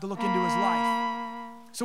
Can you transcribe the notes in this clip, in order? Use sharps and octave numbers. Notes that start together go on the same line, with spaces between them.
A#3 B5